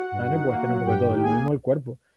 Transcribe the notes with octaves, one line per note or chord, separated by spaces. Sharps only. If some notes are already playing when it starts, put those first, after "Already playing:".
Already playing: F#4 F#5
G2
D#3
A#3
F#3
G2 G4 G5
D#3
A#3 G#4 G#5